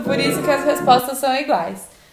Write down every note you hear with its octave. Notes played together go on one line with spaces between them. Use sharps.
F2 D3 G3 C4 E4 B4
A#4
A4
F#4
F4
D3 F#3 A3